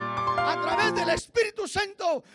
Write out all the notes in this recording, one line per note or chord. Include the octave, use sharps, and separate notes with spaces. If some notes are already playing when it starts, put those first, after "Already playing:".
Already playing: A#2 G3 D6 A6
D6
C6
F5
A#5
A#2 F3 C6
A#5